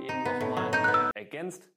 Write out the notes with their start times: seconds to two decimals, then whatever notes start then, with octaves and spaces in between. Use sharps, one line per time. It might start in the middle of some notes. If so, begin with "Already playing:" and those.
Already playing: C4 G4
0.09 D#4
0.25 B3
0.40 A2
0.57 F#3
0.73 D#4 G6
0.84 B3 F#6
0.94 E6